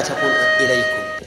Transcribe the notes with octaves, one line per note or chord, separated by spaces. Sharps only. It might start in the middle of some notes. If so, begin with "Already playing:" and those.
D#5